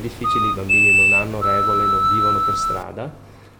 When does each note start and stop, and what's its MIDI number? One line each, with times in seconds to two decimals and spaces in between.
0.24 0.52 87
0.69 1.18 100
1.42 2.75 88